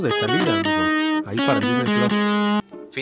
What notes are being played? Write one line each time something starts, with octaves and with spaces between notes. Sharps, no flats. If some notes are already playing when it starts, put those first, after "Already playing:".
G#4
F#4
D#4
E4
D#4
C#4
B3
G#3
G#3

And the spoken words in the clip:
De salida, amigo. Ahí para el Disney Plus.